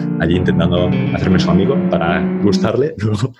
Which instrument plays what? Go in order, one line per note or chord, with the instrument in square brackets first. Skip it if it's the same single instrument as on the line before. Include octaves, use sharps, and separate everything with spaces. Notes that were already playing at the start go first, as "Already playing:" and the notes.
Already playing: [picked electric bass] D3 [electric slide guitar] F3 A#3
[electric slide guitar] B2 F#3 A3
[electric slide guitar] B2 F#3 A3 [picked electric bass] D3
[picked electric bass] C3
C#3
[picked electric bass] D3 [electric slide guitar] F#3 A3 C#4 F4
[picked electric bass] D#3
E3
F3
[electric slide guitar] F#3 A3 C#4 F4
[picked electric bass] F#3 [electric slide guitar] G3 C4 D#4 F#4
[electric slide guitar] G3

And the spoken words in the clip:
allí intentando hacerme su amigo para gustarle,